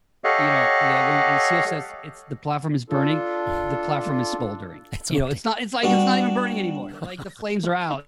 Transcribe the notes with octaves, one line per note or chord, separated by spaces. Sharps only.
G4 A4 C#5 D#5 F5 F#5
D4 F4 A4
G3 B3 D4 F#4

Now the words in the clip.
you know, the, when the CEO says it's the platform is burning, the platform is smoldering. It's you know, it's not. It's like it's not even burning anymore. Like the flames are out.